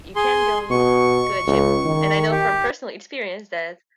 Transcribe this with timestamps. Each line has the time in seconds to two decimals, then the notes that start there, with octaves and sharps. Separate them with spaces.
0.16 G#4 C6
0.71 B2 C#6
1.47 C#2
1.85 D#3
2.31 G4